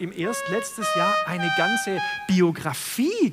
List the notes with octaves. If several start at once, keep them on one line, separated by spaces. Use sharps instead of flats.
C#5
D#5
G5
G#5